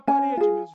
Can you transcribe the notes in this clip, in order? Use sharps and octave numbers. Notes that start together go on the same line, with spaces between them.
C#4 G#5
F4 G#4